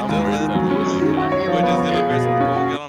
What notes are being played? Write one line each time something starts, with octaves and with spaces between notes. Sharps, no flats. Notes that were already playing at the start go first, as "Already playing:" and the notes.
Already playing: G#3
D#2
D#2
D#3
F#3
C#4
F#2
D#3
F#4
C#5
F3
B3
F4
G#4
B2
A#3
C#4
F#4